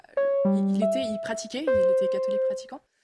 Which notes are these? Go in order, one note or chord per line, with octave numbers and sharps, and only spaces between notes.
C#5
G3
E5
C5